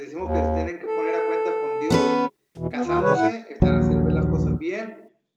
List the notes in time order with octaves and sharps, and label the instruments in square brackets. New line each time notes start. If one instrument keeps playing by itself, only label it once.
[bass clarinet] D#2
[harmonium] A4
[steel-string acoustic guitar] B3 C#4 B4
[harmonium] E2 B2 E3
B3
D#2 D#3 F4
C3 D#3 G3 B4 C#5
A2 E4 F#5
[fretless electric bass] A#1 D#2 F#3